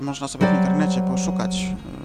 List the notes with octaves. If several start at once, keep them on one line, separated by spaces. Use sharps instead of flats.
F#3 G3 C5 D5